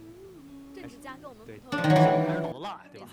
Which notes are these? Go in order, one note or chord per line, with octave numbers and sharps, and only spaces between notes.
D4
F3
D#3
F#3
E3